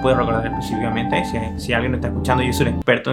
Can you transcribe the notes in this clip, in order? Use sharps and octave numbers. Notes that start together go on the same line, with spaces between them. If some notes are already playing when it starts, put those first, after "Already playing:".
Already playing: A#1 C#3 G5
F2
E3
F2
G2 A5
G1 G5
D3
G1 G5
D2 A5
E1
D3
E1
D3
E2
G3
E2
C#3 A5
E2
F3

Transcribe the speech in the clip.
puedo recordar específicamente, si, alguien está escuchando y es un experto